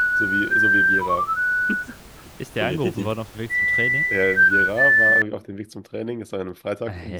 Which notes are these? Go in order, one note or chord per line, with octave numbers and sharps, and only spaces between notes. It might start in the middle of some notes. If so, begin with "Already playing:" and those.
Already playing: F#6
G6
B5
C#6
D6
E6
F#6
B6
G6
F#6
A6